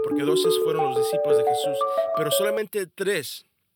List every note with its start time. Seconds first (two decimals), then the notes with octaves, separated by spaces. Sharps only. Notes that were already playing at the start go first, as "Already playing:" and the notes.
Already playing: A4
0.11 D4
0.28 F#4
0.44 A4
0.62 A4
0.79 G5
0.96 A4
1.13 D5
1.30 A4
1.47 F#5
1.64 C#5
1.81 D6
1.98 E5
2.14 D6
2.32 C#5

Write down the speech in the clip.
Porque doce fueron los discípulos de Jesús, pero solamente tres,